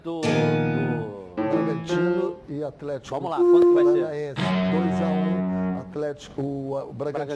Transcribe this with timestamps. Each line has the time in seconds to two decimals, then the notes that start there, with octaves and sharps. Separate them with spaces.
0.23 A#2 D#3 F3 B3 G#5
1.37 A2
1.53 E3
1.89 F3
3.37 F4
4.37 C2 F#2